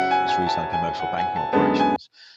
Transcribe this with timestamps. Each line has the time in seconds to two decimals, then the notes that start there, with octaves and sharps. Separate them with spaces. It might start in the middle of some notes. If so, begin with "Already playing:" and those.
Already playing: F#2 C#3 F#3 E5 F#5
0.11 G#5
0.28 G#5
0.47 A5
0.73 G#5
1.00 F#5
1.18 G#5
1.36 A5
1.53 F#2 D3 G#3 B3 A5
1.80 G#5